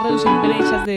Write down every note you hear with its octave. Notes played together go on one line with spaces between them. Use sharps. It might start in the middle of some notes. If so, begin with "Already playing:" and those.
Already playing: A5 C#6
D3
B3 G#5 B5
D3
F#4